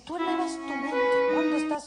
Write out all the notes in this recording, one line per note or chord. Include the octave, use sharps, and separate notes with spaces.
C#4 E4
C#4
B4
D#4